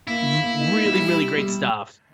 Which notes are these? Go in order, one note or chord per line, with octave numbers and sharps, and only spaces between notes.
A#3 E4
A#3
D#4
G3
G4
G3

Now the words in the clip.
really, really great stuff.